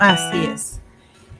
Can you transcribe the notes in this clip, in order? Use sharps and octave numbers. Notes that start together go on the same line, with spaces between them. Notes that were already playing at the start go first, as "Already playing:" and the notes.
E3 F#5
A3 C#4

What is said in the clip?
Así es.